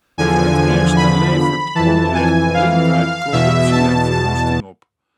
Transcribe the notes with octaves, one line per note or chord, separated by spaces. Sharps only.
E2 D3 F3 G#5
B5
F2 E3 A5
G#5
F5
E2 B2 E5
A5
A5